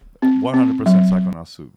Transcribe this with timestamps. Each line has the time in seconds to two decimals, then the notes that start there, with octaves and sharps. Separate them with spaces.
0.22 C4
0.54 C4
0.86 F#3